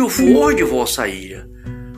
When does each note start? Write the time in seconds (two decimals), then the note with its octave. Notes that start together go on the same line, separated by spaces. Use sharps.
0.19 C4
0.27 B3
0.35 A4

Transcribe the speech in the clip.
o furor de vossa ira.